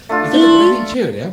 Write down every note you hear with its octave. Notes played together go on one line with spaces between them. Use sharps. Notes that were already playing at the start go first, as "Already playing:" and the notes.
A3 D4 F4